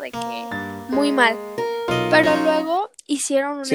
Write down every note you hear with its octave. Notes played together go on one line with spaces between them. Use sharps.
A#3
G2 A6
G#3
A#4
B1 F4 D#5
F#3 C#4 F4 A#6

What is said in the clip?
De que muy mal. Pero luego hicieron un Sí.